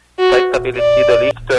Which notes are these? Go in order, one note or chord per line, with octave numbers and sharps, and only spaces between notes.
F#4
D5